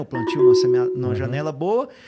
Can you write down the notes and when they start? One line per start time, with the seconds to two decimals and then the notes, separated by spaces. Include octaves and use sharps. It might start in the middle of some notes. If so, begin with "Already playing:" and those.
0.15 E4
0.27 F4
0.39 F#4